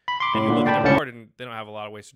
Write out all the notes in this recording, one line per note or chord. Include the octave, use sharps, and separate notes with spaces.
B5
C6 D6
A2
A#2 D3
D5 G5 A5 B5
C#2 A2 D3 C#4 A5 C#7